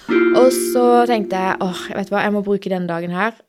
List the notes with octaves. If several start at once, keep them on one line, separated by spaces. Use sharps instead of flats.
A#3 D4 E4 F4 G4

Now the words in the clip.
Og så tenkte jeg åh, vet du hva, jeg må bruke den dagen her